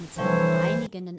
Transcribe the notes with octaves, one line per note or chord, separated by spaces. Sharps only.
E3 F3 G3 A3 D4 C5 C#5